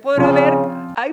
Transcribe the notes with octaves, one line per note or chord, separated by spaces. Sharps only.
C#3 F3 C4 F4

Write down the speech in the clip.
podrá ver, hay